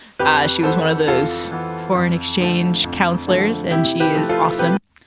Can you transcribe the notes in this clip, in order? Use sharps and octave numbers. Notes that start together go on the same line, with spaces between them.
F2 G4 B4
E3 B3 A4 C5
F2 F4 A4
E3 B3
F2
D3 F3 A3
F2
D3 F3 A3
C3 E4 G4
G4 B4
F3 A3
F4 A4
C3 G4 B4